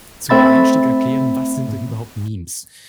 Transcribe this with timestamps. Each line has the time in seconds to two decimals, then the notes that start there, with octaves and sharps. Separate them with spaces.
0.29 A3 C4 E5 B5 A6